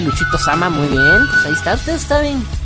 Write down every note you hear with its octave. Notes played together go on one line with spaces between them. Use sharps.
E6
F#6
D#6
E6
F#6